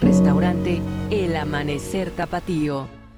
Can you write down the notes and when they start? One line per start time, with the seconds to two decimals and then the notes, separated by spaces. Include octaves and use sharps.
0.02 F#1 F#2 D#4 C#5